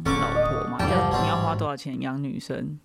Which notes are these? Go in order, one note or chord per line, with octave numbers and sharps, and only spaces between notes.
D1 D3 C#4 D5 C#6 D6
D#5
C2 F2 G#2 E3 G3 G4 G5 A5
G#1 A2 F#3 C4 D4